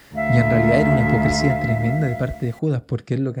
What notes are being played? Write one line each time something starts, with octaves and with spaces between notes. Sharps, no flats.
D2 E5 F5